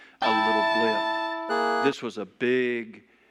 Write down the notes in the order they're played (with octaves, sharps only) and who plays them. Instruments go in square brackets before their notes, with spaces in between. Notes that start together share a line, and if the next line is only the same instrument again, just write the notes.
[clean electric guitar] E4 E5 G5 [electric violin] A5
[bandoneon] A#3 G#4 F#6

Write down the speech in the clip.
a little blip, this was a big,